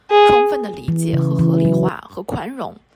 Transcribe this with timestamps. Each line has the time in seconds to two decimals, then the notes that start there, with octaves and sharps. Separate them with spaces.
0.11 G#4
0.88 E3
1.13 C#3
1.39 E3
1.65 F#3